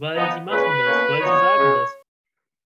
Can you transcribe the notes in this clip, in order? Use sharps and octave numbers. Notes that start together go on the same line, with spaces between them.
F3 B3 D#4
A#2 G#3 C#4 B4
B2 A#3 C#4
A#2 F#3 B3 D#4 C#5
C#3 G#3 C#4